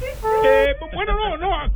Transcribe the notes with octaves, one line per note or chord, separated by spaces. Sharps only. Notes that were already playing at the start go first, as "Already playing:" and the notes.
A4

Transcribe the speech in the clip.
Eh, bueno, no, no,